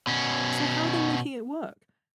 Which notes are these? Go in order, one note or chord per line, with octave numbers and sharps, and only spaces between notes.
B2 C#4